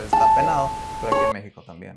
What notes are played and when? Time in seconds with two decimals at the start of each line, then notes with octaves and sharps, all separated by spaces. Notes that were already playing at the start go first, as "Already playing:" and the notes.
0.13 A5
1.12 C#5